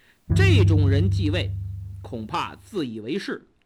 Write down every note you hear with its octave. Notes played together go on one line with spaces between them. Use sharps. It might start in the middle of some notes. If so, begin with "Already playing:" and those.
D2 G2 E3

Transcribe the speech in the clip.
这种人继位，恐怕自以为是、